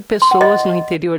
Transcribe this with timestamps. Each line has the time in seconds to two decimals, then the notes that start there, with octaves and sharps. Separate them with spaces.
0.22 C6
0.31 F#5
0.41 D#5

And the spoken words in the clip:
pessoas no interior